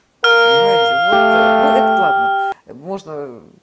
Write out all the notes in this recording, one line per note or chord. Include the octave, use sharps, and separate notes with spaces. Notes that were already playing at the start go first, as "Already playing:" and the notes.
A#4 F5 F6
A3 G4